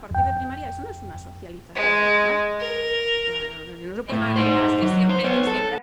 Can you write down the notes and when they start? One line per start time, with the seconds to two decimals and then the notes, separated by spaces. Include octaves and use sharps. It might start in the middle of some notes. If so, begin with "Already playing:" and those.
0.11 F2 G5
1.75 G#3
2.60 A#4
4.12 A2
4.36 D#4 C5
4.82 F#3
5.09 C5
5.24 B3 C#5
5.47 A4